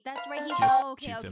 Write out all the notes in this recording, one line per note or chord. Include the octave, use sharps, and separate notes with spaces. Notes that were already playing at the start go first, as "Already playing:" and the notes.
F5 B5
D4
F5 C6
C4 F5 G5 C#6